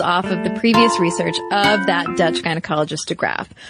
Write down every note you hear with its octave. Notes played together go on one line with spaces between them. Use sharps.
G3 A3
F4 A4 A#5 B5
C#4 F#5 B5 G6
C4 F4 E6